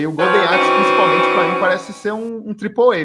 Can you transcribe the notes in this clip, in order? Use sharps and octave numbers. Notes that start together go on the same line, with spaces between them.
F3 F#3 C4 B4 C#5
E3 C4 C#4 D#4 F#4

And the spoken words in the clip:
E o Golden Axe, principalmente, para mim, parece ser um, um AAA.